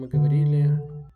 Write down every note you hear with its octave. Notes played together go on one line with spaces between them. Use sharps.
D3